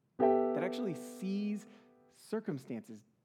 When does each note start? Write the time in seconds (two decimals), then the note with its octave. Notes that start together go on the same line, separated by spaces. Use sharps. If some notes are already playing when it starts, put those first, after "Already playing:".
0.19 B3 G4 A4 E5 G5